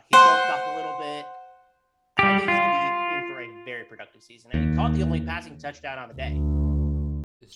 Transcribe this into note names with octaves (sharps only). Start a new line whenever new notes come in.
C5 F#5 C6
G3 G4
F4
D#2
D2